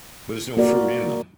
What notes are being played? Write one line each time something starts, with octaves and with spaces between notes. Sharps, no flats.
A#3 F#4 A#4 D5